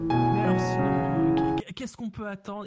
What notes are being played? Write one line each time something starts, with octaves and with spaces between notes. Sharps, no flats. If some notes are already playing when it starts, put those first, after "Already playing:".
Already playing: A2 E3
B2 G#5
F#3
C#3
E3
G#5